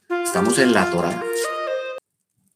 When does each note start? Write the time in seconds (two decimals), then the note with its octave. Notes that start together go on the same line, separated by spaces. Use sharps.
0.10 F4
0.33 G4
0.55 F4
0.78 F4
1.00 F4
1.22 A#4
1.44 D#5
1.67 C5